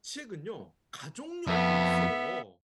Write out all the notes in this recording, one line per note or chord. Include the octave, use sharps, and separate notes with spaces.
F2 B3 E5